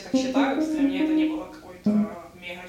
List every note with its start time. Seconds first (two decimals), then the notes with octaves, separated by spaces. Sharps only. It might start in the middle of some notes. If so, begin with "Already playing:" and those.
0.13 C4
0.36 C#4
0.57 D#4
0.79 C#4
1.00 D#4
1.86 G#3